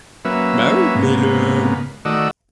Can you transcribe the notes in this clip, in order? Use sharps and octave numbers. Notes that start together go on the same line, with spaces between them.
F#3 A#3 C#4 B4 E5
G#2 C#3 A#3 B3
D#3 A3 F#4 D5 D#5 E6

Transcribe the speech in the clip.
Bah oui, mais le